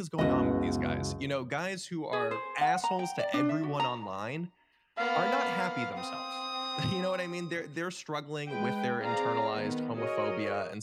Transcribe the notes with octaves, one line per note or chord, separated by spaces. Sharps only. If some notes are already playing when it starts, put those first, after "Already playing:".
C#2 F#2 C#3 E3 B3 F#4 B4 D#5
G#4
C5
F#5
A#5
G5
D5
D4
E5
F#4
A#5
A#3 B3 F5
C4 D#6
G#3 B4 G5
C4 G#4 D5 F5 A#5
D#3 B3
F#4 G#4 A#4 C#5 D#5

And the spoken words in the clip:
is going on with these guys. You know, guys who are assholes to everyone online are not happy themselves. You know what I mean? They're they're struggling with their internalized homophobia and